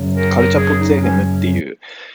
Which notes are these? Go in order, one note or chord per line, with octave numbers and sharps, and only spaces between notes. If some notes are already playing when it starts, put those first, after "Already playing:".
Already playing: F#2 C#3 F#3
A#4
A#4
G#4
D#4
C#4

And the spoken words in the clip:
カルチャーポッツ FM っていう、